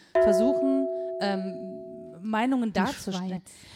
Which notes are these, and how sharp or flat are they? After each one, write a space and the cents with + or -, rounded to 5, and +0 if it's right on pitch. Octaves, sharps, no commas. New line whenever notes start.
F#4 +0 E5 +0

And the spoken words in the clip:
versuchen, ähm, Meinungen darzustellen.